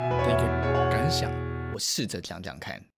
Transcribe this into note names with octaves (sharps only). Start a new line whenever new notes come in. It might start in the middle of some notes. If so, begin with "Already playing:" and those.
Already playing: B2 E5 G#5
E2 B4
C#5
E2 B4 E5
E2
B2 G#4 C#5
C#5 F#5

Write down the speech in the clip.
的一个。感想，我试着讲讲看，